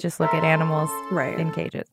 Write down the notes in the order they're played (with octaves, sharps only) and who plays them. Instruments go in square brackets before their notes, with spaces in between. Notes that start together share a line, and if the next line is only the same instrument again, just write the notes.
[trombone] C#4 [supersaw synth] A4 [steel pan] A#4 E5 A#5 [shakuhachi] C6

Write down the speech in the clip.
just look at animals right. in cages.